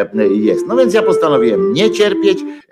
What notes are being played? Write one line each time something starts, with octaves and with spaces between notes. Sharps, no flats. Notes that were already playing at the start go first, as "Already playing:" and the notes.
G4
F4
F4
A4
A4
G4
F4
E4
D4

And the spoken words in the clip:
jest. No więc ja postanowiłem nie cierpieć,